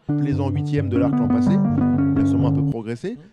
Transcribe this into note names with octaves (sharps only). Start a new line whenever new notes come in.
D3 D4
G2
D3
G2
C#4
D3
B3
G2
B3
D3 G3
A#3
G2
C#4
B3
D3
C#4
G2 C#4
D3